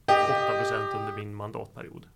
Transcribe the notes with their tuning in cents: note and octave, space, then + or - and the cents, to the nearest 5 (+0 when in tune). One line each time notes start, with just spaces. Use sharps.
G4 +5 D#5 -15